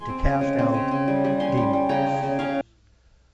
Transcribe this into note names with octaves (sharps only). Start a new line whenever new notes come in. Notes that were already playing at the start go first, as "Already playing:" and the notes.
Already playing: G#3 G#5 C6
C4
C#3
G#3
C4
C#3
C#3
G3
G3
C#4 G#5 C6
G3
G3
C#3 G5 A#5
C#3
C#3
C#3 F5 G#5